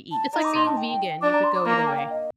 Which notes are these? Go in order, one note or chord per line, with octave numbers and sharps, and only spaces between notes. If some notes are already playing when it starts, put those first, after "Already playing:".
A5
D#4 A#5
D6
C6
A5
G5
D4 D6
A#5
C6
D6
A#3 A#5
A#5
G5
F5
D#5